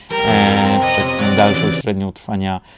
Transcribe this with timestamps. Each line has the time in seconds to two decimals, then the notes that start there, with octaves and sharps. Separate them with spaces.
0.10 G3 A#4
0.28 F2
0.46 G3
0.64 C4
0.82 C3 D#5
1.00 C3
1.18 F#3 D5
1.36 C#3
1.54 E3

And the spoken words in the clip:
e, przez tę dalszą średnią trwania